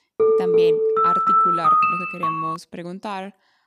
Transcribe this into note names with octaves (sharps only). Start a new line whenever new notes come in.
A4
A4
E6
E6
D#6
E7
C#6